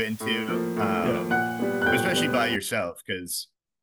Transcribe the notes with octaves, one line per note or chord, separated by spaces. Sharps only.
A2
F3 A#3
A2
F3 A#3
A#2 F#5 F#6
G3 B3
F#6
A#2 G5 G6
G3 B3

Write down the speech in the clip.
it in two. Um, but especially by yourself, because